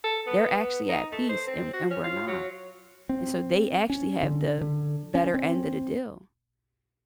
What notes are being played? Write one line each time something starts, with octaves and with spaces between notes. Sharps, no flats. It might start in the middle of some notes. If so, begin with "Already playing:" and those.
A4
B3
D#4
A3
C5
C4
F#4
C#4
F4
F#3
C4
C#4
D3
D3
C#4
C4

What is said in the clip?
they're actually at peace and, and we're not. And so they actually have the better end of the deal.